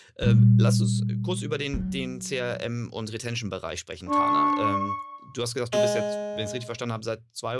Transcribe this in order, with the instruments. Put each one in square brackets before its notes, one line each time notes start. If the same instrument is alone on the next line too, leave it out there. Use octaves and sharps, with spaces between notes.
[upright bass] A#2 G3
F#3
[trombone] D4 [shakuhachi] C#6
[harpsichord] G#3